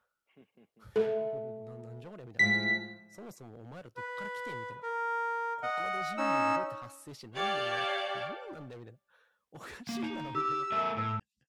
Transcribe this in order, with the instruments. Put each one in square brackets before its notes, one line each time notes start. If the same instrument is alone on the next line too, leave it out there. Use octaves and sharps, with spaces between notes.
[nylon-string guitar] A3 [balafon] A4
[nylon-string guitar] A2 F3 G#3 [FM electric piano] B6
[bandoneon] B4
A#4
D#5 F#5
C#4 D#4 E6
[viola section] G4 C#5 D5 F5 G5 A5
[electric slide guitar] A#3
D#4
[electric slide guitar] G4 [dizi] E6
[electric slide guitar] A3 A#4 E5
[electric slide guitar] A2 [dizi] E6